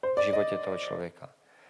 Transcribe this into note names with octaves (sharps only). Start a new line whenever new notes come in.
C5
D5
D#5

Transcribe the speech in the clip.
v životě toho člověka